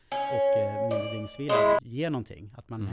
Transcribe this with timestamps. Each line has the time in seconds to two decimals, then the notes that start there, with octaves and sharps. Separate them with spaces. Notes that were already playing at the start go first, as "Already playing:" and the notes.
0.12 C#4
0.91 D5
1.49 G#3 E4